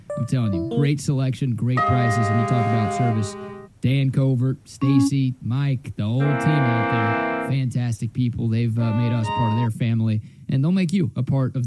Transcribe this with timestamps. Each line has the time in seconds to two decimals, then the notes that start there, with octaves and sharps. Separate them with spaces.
0.10 D5
0.53 E4
0.71 A#3
1.77 G#3 G4 D#5 F5
4.81 C#4
6.20 E3 A#3 C4
8.79 D4
9.24 G#3 A#5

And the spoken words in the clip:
I'm telling you, great selection, great prices. And you talk about service. Dan Covert, Stacy, Mike, the whole team out there, fantastic people. They've uh, made us part of their family, and they'll make you a part of